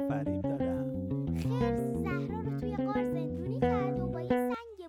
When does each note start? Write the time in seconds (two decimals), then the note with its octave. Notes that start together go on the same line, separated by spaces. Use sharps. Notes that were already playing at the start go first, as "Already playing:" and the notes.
Already playing: C#4
0.09 D3
0.26 F#2 D4
0.44 C#3 C#4
0.60 F2 C4
0.77 C#3
0.94 F#2
1.11 C#3
1.27 E2
1.45 C3
1.61 C2 A#3
1.78 C3
1.94 E2
2.11 C#3
2.28 F2
2.45 C#3
2.62 D#2 B3
2.78 C#3 C4
2.95 D2 B3
3.12 D3
3.29 F2
3.46 C3
3.62 E2 B3
3.80 C#3
3.96 C2
4.13 B2
4.30 B3